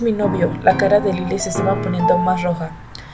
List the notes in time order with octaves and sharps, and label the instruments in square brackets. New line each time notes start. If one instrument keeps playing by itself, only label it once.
[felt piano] F#2 A#2 D#3
[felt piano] E2 C4 [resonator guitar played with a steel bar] C#3 G5
[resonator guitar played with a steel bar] E5
[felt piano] A#2 D#3 G#3
[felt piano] A3 [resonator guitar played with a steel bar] A5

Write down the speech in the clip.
mi novio. La cara de Lily se estaba poniendo más roja.